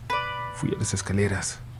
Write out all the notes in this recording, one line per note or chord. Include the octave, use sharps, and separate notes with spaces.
B4 D5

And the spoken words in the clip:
Fui a las escaleras,